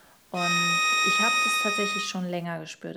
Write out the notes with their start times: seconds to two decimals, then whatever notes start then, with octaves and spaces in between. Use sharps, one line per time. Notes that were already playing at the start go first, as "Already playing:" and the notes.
0.38 D#6 A#6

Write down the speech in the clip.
Und ich habe das tatsächlich schon länger gespürt.